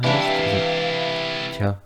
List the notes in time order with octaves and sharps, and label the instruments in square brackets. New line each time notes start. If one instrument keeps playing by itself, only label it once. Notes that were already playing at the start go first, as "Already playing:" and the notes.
[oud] C3 D4 [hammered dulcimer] E3 [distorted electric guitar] E4 G4 [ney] F5